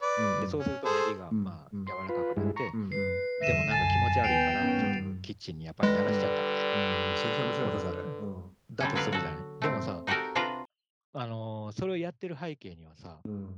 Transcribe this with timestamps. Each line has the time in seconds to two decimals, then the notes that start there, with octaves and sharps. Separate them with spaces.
0.02 B4 D5
0.59 C#4
0.85 G#4 A4 C5
1.87 C6
2.09 F4 B4
2.37 G2 G#3 E4
2.56 A#5 C#6
2.92 B4 C7
3.42 E2 A#2 D3 E5 A#6 D#7 E7
3.71 C2 F#2 G#5 A5 A6
4.24 D#2 B3 G5 C7 D7 F7
4.60 G2 D#3 B3 C#4
5.83 D3 G3 G#3 B4 A#6
8.80 D3 G3 C#4
8.95 F#3 B3 A4 B4 D5 F5
9.12 F#4 A4
9.62 A3 C4
10.07 D#4 F#4 G4 A4 A#4
10.35 C3 D4 F4 F#4 B4 A#5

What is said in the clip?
うん、で、そうするるとネギが、うんまあうん、柔らかくなってう、んうん。でもなんか気持ち悪いから、ちょっとうんキッチンにやっぱり流しちゃったみたいな。うん、めちゃくちゃ面白いね、それ。こうん。だとするじゃない？でもさ、あのーそれをやってる背景にはさ、うん。